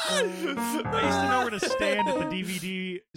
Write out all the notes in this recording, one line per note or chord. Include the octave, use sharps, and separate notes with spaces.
F#3
A#3
D#1
F#2
D#6
C5
A#5
D#4